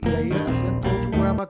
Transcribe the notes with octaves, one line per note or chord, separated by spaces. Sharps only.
F1 A#3
G2 D#3
D#1 A#1 C4
E1 A#1 G3 A#3
B1 E2 D#3 A3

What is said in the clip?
y de ahí hacían todo su programa,